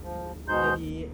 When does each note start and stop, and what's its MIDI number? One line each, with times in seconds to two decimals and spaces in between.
0.03 0.32 53
0.48 0.74 47
0.48 0.74 56
0.48 0.74 63
0.48 0.74 72
0.48 0.74 91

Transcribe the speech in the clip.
jadi